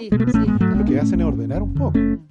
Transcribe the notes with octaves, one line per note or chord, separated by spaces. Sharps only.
B2 G#3
A3
B3
A1 A3 C#4
G#3 B3
G#2
F#3 A3
B1 G#3 B3
B3 D4
A2
A3 C#4
B1
A2
F#1
F2 D3
F#1 A3 C#4